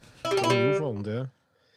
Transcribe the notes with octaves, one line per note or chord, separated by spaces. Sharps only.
E4
G3
G4
E4
G3